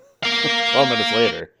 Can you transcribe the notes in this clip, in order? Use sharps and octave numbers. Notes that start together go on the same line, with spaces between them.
A#4 F5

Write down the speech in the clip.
twelve minutes later.